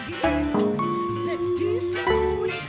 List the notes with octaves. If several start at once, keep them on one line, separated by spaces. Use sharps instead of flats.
D4 E4 E5 G#5
G#3 A#3
F4 C#6
A3 F#4 A4 B5